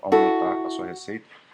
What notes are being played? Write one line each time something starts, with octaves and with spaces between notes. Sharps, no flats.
E4 F#4 A4